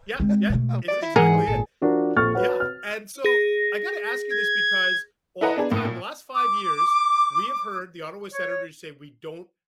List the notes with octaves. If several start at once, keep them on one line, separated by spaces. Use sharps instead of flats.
G#3 C4
B2 A3
D5
E4
G#2 E3 G#3 G#4 A#4 F#5
G#1 A#2 A4
F3 D4 F#4 A#4
A#1 A4 C#6 F6 A6
F#4 B4 C#5 F#5
F6
G#4 A#6
G#6
E4 A4 B4 D#5 F#5 A#5
B3 D4 G#4
A2 A#3
A#2
D6
C#5